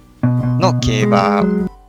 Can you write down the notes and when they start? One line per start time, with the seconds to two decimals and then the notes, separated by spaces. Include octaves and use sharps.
0.23 B2
0.43 B2
0.62 B2
0.82 B2
1.02 G#3
1.21 G#3
1.41 F#3